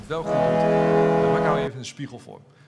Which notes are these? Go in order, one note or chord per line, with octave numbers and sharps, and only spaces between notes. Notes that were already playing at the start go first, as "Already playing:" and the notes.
E2 C#3 E3 G#3